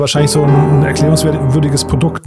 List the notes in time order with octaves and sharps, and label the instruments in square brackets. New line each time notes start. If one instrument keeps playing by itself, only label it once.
[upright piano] E1 A4
G#4
E2 C3 D#3 G4
F#4
E1
C3 D#4